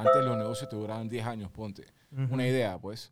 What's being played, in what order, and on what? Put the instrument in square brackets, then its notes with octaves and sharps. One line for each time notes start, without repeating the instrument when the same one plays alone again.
[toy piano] C5 E5 D#6 E6